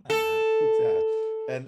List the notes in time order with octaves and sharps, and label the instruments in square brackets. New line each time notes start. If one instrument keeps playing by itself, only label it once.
[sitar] A4